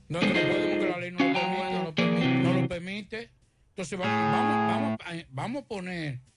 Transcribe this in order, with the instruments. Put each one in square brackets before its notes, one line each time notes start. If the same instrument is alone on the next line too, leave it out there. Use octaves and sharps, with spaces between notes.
[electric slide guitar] D3 G3 G#3 B3 A4 C5
D#4 F4 G#4 A4 C5 D#5
C#4 F#4 F5
F#3 G5 A#5
F3 A#3 G#4 A#4 D5
C3 E3 F#3 C4
[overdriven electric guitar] A2 [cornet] G#4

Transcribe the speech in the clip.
No, es que no puede Terrorismo. porque la ley no lo Ah, bueno, lo permite. No lo permite. Entonces vamos, vamos, vamos, a- vamos a poner,